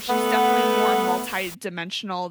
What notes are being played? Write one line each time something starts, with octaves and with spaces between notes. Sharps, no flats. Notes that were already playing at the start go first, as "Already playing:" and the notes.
A3 B3